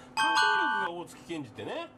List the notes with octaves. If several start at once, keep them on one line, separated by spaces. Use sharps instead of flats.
A5 C#6 G6 G7
A5 B5 D6 F#6 G6 F#7